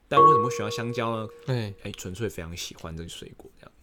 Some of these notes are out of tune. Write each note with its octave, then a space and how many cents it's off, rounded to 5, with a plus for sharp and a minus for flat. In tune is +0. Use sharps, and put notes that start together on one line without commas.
F4 -20 A#4 +25 C#6 +0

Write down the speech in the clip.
但为什么会选到香蕉呢？对，哎、纯粹非常喜欢这个水果这样。